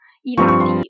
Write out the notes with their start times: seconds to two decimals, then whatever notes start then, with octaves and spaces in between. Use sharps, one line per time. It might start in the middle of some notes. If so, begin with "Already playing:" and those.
0.37 G2 F3 C4 C#6
0.48 C#6
0.60 C6